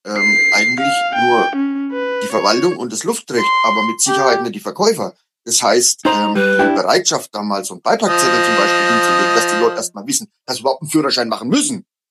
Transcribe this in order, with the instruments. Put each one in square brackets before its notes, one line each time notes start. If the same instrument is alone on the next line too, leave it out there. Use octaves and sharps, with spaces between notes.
[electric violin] C7
F5
G5
C#4
B4
C#5
[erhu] C6
G4
[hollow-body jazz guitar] D#4 C5 [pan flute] A#5
[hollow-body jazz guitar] G3 [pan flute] B4
[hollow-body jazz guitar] D4 E4 G4
[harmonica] F3 D#5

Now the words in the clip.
Ähm, eigentlich nur die Verwaltung und das Luftrecht, aber mit Sicherheit nicht die Verkäufer. Das heißt, ähm, die Bereitschaft, da mal so einen Beipackzettel zum Beispiel hinzulegen, dass die Leute erstmal wissen, dass sie überhaupt einen Führerschein machen müssen,